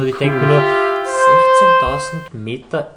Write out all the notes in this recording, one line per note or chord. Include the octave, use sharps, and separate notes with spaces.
E4 F4 G4
C5